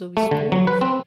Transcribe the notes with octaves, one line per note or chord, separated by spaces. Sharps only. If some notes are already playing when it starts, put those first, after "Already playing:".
A3
D3
F#3
B4
C4